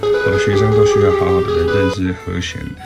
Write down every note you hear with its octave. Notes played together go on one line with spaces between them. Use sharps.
G#4
B4
G#4
G4
G#4
G4
G#4
G4
G4
G#4
B4